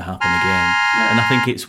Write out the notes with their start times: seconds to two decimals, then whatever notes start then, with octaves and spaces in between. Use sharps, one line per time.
0.21 G#5 A#5 C6 F6